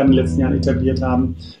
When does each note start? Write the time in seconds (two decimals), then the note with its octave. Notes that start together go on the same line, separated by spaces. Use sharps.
0.06 G1 E2 G#2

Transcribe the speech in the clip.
in den letzten Jahren etabliert haben.